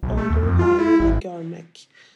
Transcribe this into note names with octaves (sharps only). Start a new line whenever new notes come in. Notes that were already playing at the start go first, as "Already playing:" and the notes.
B1
A3
D#2
F2
F4
E4
G#1